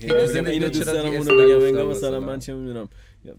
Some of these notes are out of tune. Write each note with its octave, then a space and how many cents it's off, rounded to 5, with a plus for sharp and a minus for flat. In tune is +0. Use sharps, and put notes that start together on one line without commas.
B4 -45
G4 +25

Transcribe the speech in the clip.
بگم اینو دوست دارم اونو بگم. انگار مثلا. من چه می‌دونم